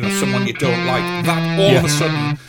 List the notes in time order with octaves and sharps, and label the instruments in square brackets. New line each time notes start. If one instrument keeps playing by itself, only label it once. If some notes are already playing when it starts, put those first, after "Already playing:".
[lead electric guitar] G3
G3
F3
E3
D3
D#3
D3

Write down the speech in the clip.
know, someone you don't like. That all of a sudden